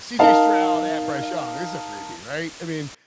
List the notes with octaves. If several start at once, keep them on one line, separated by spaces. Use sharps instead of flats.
D#4 A#4 F5 A5